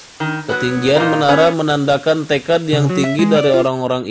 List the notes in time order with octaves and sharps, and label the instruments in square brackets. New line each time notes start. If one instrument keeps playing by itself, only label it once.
[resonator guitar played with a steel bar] D#3
F#3 B3
A#2 D#4 F4 A#4
B3 C#4
[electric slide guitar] C#3
F#3
E5
G#3
D5
F4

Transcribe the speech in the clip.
Ketinggian menara menandakan tekad yang tinggi dari orang-orang